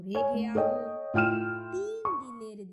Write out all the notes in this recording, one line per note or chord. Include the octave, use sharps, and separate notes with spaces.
C#5 G#5
A3
A4 C#5 D#5 G5
A2 F4 G5 F6 E7
C#6